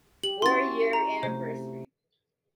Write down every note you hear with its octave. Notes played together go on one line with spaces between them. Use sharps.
G4 F#7
C#4 E4 F#4 C6 A6
A#5
C3 A3 C5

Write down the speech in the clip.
four year anniversary.